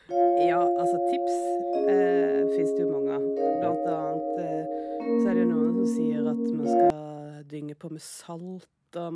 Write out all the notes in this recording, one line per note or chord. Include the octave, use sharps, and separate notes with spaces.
F4 C#5 F5
C#4 G#4 D#5
D#4 A#4 C#5 F5
A#3 C#4 A#4
F4 C#5 F5